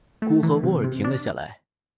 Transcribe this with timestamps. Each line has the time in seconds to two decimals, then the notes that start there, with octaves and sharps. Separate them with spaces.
0.22 A3
0.43 E3
0.63 C3
0.84 C3
1.04 D4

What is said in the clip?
古和沃尔停了下来，